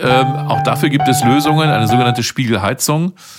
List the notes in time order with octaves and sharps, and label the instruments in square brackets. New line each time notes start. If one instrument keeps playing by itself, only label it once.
[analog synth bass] C#3
[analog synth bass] D3 [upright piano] G5
[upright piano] G5
F#5
G5
G5
F#5
[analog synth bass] C3 [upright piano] F#5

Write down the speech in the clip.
Ähm, auch dafür gibt es Lösungen, eine sogenannte Spiegelheizung.